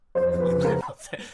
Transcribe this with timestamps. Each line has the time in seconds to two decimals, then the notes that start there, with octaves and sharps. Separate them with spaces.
0.15 F2 C5
0.33 F2
0.40 B4
0.52 C#3
0.65 A#4